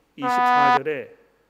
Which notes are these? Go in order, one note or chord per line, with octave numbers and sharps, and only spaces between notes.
B3